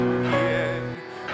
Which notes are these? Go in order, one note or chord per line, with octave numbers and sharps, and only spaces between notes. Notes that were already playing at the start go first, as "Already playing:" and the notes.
Already playing: B2 F#3 B3
C#5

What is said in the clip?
¿Quién?